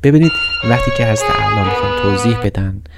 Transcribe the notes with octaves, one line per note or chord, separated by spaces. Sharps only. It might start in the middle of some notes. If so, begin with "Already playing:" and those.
F6
C#5
G#4
B3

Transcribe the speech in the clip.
ببینید وقتی که حضرت اعلی می‌خوان توضیح بدن